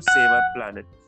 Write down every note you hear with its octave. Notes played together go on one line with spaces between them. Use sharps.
F#5